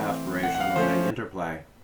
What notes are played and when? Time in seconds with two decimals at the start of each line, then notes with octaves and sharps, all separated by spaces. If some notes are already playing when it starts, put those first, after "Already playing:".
Already playing: E3 A3 C4
0.43 F#5
0.55 F#5
0.60 F5
0.76 F3 A3 C#4 C5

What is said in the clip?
aspiration or they interplay.